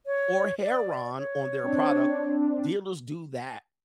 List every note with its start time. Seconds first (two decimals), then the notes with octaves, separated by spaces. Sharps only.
0.06 C#5
0.63 D5
1.18 C#5
1.64 C4 D4